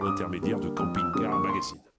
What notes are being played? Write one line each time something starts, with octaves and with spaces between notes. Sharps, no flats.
D6
G2 D#6
D3 G3 A#3
F2 D#6
E6
D3 G3 A#3 D#6
C#6
C6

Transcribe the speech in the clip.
l'intermédiaire de Camping Car Magazine.